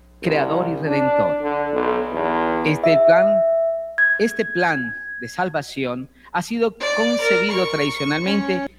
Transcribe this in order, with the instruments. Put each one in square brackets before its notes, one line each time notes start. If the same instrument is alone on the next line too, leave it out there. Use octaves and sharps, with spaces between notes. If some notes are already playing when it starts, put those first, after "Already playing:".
[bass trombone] C2
D4
D3
B1
E2
[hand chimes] E5
G#6
[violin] D5
A#4
C#6
C#4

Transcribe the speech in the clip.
Creador y Redentor. Este plan, este plan de salvación ha sido concebido tradicionalmente